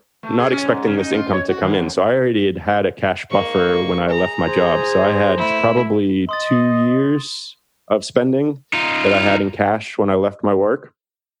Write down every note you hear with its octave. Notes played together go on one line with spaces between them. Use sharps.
A3
G#4
C#4
G#2
C#3
D#4
F4
C#5
F#4
D#3
F2
G#2 A#3 C#6
G#4 A#5
G#4 C5
A3 E4
D#5 C6 D#6 A6
D#4 F4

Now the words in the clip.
not expecting this income to come in. So, I already had had a cash buffer when I left my job. So, I had probably two years of spending that I had in cash when I left my work.